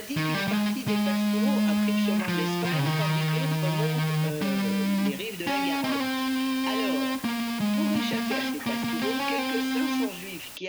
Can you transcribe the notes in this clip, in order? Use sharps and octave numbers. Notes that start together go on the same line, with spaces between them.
D#3
G3
G3
G#3
G#3
F3
F3
D#3
C#3
D#3
G3
C#4
C4
C#4
C4
A#3
G#3
A#3
A#3
C4
A#3
A#3
C4
C#4
C4